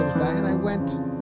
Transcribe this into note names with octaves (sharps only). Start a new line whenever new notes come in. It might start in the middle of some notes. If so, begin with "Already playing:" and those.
Already playing: F2 C5 D5
E3
F2
C#3